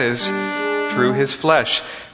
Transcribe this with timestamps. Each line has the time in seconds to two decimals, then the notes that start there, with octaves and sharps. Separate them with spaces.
0.20 G3 D4
0.55 G#3
0.91 G#3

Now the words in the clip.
is, through His flesh.